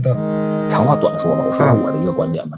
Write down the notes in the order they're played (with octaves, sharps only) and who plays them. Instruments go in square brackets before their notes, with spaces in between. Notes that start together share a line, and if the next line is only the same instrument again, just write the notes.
[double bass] D#3 G#3 [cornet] D#5
[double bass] C4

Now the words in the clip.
的长话短说吧，我说说我的一个观点吧。